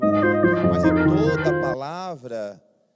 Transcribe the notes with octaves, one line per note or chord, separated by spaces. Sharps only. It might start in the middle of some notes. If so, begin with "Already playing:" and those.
G#2 D#5
D#5
F4 C5
D#5
F3 C5
D#5
F2 D#5
D#5
D#4 C5
G#4
A#4
D#3 F4
G#4
D#3 C5
A#4
F4 C5